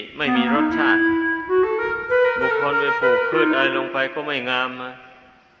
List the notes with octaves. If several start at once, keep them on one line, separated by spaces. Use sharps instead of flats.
B3
A#3
A#3
D#4
E4
F#4
A4
A#4
B4
A#4
A#4
A4
A#4
A#4
A#4
B4
A#4
F4
D#4
F4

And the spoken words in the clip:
ไม่มีรสชาติบุคคลไปปลูกพืชอะไรลงไปก็ไม่งามมา